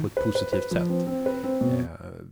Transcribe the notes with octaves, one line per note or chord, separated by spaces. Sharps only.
B4
B4
B4
F3
C4
C4
B4
C4
B2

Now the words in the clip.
på ett positivt sätt. Eh,